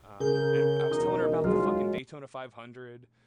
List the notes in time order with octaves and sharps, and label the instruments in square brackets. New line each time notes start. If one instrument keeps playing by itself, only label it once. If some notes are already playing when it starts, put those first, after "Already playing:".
[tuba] C#3 [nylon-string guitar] G#4 [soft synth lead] A#4 [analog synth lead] G6
[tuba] E1 [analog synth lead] D#4
[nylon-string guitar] F#3 G#3 D#4 [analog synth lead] F4